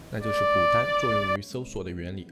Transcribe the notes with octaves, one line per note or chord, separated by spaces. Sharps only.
D5